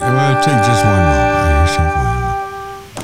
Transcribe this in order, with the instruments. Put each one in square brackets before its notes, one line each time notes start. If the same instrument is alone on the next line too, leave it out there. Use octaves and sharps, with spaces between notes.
[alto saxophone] D4 [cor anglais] G4 [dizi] G5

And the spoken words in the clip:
Well, take just one moment. You take one. moment.